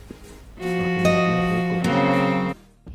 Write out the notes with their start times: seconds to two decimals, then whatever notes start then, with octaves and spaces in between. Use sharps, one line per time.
0.58 F3 F#4
1.05 D#5
1.84 C#3 F#3 A#3 C4